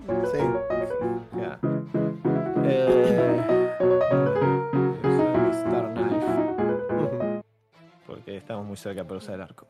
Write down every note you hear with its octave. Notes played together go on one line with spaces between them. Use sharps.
A#2 F#3 C#5
B4
A#2 F#3 A#4
C#5
A#2 F#3 D#5
C#5
B4
A#2 F#3
A#2 F#3
C#3 E3 G#3
C#3 E3 G#3
C#3 E3 G#3 F#4
E4
F#4
C#3 E3 G#3
B2 F#3 G#4
B2 F#3 E4
D#4
E4
B2 F#3 D#5
B2 F#3 C#5
C#5
D#5
C#3 F#3 C#5
B4
G#4
C#3 F#3 A#4
C#3 F#3
C#3 F#3 G#4
D#4
A#2 F#3 E4
A#2 F#3
A#2 F#3
D#4
F#4
A#2 F#3 E4
D#4
F#4
A#2 G#3 G#4
B4
B4
A#2 G#3 B4
C#5
A#2 G#3 D#5